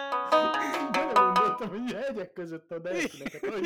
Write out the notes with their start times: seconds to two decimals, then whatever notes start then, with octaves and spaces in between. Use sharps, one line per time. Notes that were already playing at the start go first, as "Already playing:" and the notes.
Already playing: C#4
0.12 B3
0.32 B3 D#4
0.54 C#3
0.74 F#3
0.94 F#3
1.16 B3
1.36 B3